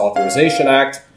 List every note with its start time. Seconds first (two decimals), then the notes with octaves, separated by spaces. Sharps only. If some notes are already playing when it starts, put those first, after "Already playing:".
0.16 C#4 F5